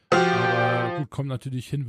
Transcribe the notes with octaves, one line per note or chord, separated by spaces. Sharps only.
F3 F#4 G4 F5 G5